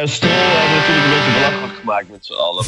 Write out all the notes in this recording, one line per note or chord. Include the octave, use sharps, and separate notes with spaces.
G3 A4